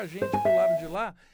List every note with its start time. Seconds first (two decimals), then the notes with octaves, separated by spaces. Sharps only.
0.22 C5
0.33 G#5
0.45 E5